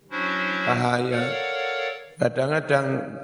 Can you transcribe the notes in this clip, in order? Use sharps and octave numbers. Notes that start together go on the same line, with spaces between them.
F#3 C#4 D4 E4 F#4 C5
A4 A#4 C#5 D5 F5 F#5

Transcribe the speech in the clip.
Bahaya. Kadang-kadang